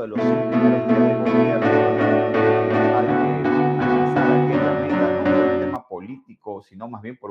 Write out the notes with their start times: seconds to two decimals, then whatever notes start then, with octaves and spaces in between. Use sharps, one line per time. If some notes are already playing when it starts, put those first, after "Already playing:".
0.15 B2 A3 E4
0.52 B2 A3 E4
0.89 B2 A3 E4
1.25 B2 A3 E4
1.62 A2 A3 D4 F#4
1.98 A2 A3 D4 F#4
2.34 A2 A3 D4 F#4
2.70 A2 A3 D4 F#4
3.07 D2 D3 B3 F#4
3.44 D2 D3 B3 F#4
3.80 D2 D3 B3 F#4
4.16 D2 D3 B3 F#4
4.53 F#2 F#3 D4
4.90 F#2 F#3 D4
5.25 F#2 F#3 D4